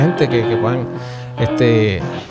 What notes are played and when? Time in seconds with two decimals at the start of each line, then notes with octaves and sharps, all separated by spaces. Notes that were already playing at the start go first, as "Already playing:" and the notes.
Already playing: C3 F3
0.17 G4
0.30 F4
0.43 F4
0.95 B2
1.38 D4
1.49 D#4
2.00 C3 F3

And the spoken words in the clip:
gente que, que puedan este